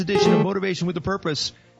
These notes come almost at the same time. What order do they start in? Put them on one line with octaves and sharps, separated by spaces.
G#4 G4 F3 A3 G3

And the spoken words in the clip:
edition of Motivation with a Purpose